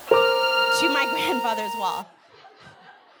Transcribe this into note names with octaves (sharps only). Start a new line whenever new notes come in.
A#4 C5 A#5 D6 F6